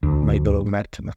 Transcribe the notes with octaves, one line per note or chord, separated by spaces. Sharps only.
D2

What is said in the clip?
nagy dolog, mert